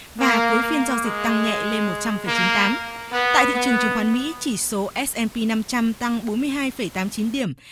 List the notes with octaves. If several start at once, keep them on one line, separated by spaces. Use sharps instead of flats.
A#3
A#3
G#3
A#3
B3
B3